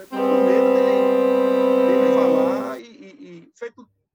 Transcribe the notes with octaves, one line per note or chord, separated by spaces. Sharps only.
G3 G#3 B3 C4